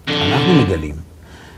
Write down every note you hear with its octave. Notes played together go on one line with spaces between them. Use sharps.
F2 D3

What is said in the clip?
אנחנו מגלים,